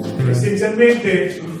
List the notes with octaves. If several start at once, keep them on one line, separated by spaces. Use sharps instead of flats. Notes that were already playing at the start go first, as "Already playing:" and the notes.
Already playing: A1 G#2 F3 A3 C4
C3
B2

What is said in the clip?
essenzialmente